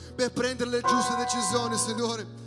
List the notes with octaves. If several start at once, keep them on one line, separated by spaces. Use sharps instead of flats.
B3 B4 C5 C#6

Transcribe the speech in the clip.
per prendere le giuste decisioni, Signore.